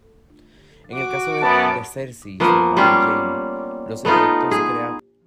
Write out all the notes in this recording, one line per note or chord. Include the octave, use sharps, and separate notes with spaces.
F#4 D6
F#2 B3 A5
F3 A#3 B3
G3 C#4 F4 G4
A3 B3 D#4 F4
G#4